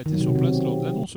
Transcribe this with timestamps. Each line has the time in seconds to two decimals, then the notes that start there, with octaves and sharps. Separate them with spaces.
0.06 D#3
0.13 F#3
0.21 C3
0.28 B2
0.35 C3